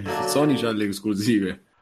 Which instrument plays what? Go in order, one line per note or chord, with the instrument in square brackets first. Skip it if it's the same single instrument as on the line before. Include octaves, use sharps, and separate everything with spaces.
[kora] D3 F#3 A#3 D4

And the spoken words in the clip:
Sony ha le esclusive.